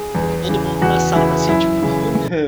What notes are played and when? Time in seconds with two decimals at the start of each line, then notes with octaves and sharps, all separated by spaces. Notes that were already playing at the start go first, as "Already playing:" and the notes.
Already playing: G#4
0.15 E2
0.49 C#3 E3
0.82 E2 F#4
1.15 C#3 E3 E4
1.49 F#2 E4
1.82 C#3 E3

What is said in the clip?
Sim. Todo mundo na sala, assim, tipo, que filme